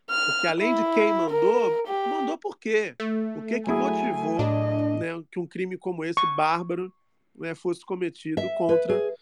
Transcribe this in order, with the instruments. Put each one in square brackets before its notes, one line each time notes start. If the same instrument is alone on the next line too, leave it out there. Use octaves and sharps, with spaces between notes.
[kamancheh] F6
E4
A#4
G4
[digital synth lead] A3
[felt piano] F#3 E4 G#4 [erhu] G#5
[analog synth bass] A2 [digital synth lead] D4 [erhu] D#5
[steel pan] C#6
[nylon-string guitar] E5
B4
G#4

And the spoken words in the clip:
Porque além de quem mandou, mandou por quê? O que que motivou, né, que um crime como esse bárbaro, né, fosse cometido contra